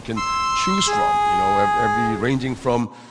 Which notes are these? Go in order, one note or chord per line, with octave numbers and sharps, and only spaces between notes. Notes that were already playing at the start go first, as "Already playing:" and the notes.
C6 E6
G#4